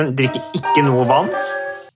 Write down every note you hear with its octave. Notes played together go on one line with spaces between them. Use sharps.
D#4 E5
G4 A#5
G3 B3
D5
F3 G4 C#5